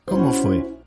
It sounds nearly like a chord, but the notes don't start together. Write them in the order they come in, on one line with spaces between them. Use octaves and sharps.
C5 E4 C#4 F#4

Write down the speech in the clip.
¿Cómo fue?